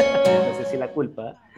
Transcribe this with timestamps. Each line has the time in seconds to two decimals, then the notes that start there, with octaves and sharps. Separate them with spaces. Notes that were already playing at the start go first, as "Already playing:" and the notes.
Already playing: C#4 C#5
0.25 G#2 F#3